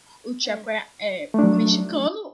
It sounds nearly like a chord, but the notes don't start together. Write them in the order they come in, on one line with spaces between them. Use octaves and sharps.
A3 D4 F#3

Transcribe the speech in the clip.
O Tcheco é, é mexicano.